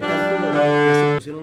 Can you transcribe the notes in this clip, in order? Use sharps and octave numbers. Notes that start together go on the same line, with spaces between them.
F3 G3 D4
D3